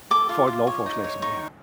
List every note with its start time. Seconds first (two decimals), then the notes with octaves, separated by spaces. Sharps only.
0.11 A4 D6
0.29 F4
0.48 F4
0.67 C#5
0.86 D#4
1.04 C#5
1.22 D#4 C#6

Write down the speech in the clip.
for et lovforslag som det her.